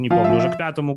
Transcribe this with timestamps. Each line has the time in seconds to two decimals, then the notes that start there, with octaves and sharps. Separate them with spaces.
0.10 F3 F5
0.24 E5
0.29 F3
0.39 E5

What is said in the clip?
не помню. Уже к пятому